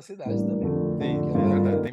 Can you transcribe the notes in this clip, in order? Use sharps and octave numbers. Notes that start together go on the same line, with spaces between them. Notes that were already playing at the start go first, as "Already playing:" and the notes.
A1 A2 G3 A#3 D4
F2 D3 A3
F2 D3 A3
G2 D#3 A#3 F4 A4
D#3 A#3